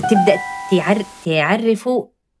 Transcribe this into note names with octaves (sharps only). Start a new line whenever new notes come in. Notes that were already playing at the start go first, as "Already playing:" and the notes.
F#5
G5
B5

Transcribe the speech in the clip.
تبدأ تعر... تعرفه